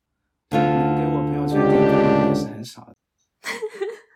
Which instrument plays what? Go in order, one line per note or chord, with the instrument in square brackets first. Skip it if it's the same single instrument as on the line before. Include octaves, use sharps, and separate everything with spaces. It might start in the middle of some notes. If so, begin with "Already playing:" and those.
[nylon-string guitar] D2 D3 F4
[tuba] C#2 [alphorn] D4 [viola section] G4